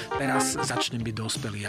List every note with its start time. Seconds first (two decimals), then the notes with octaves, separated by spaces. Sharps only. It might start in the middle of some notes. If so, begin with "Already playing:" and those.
0.11 G4 A#4
0.23 C4
0.35 G#4 C5
0.58 G4 A#4
0.76 D#4 G4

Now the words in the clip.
teraz začnem byť dospelý.